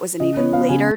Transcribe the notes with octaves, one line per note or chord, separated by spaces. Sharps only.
C#3 D#5
B3 C#5
B3 F5
C#3 G#5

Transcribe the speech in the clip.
was an even later